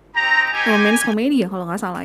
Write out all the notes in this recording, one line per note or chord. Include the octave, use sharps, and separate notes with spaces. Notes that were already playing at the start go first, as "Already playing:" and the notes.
C4 D#4 G4 A#5
C4 D#4 G4 G#5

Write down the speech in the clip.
romance komedi ya kalau nggak salah.